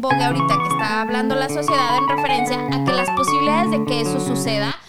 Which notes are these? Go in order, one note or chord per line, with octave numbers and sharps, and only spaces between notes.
C#3 G#5
A5
E3
C#6
B3 D6
C#6
C#3 C#6
A5
A3 A5
A3
D3
D3
D3 C#6
C#6
D3 B5
C#6
D3 B5
A5
D3 G#5
F#5
B3
C#3
F#3 D5
C#5
F#3 A5
D6
D3 C#6
A3
D3
D3
F#3
C#3
C#3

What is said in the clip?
boga ahorita, que está hablando la sociedad en referencia a que las posibilidades de que eso suceda